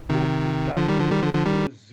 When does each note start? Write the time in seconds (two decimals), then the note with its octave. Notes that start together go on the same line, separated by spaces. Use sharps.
0.09 C3 D#3
0.77 D3 F3
0.89 D#3 G3
0.99 D3 F3
1.11 D#3 G3
1.22 D3 F3
1.34 D3 F3
1.46 D#3 G3